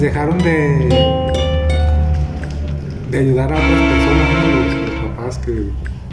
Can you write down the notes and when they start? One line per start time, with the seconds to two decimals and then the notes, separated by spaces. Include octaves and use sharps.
0.39 B5
0.90 C4
1.34 D5
1.70 F#5
3.54 C#4 E4 F4 A4 A#4 C5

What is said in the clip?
dejaron de, de ayudar a otras personas, ¿no? Los, papás que